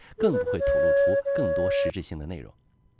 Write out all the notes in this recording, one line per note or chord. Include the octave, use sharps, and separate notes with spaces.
A4
B4
B4
C#5
C#5